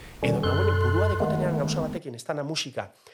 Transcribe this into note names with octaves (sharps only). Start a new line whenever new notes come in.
B2 D3 D#3 G3 C#4
F#2 A4 C6 F#6
D#3 G#3 A3 B3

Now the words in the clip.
edo nauen burua dekotenean gauza batekin ez dana musika,